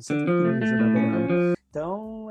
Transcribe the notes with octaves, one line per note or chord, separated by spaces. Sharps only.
D3
F3
A3
A3
A2
C#4
F3
F3